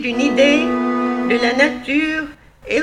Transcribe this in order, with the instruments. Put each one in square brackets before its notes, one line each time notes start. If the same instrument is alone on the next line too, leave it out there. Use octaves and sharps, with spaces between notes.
[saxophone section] A#2 A3 B3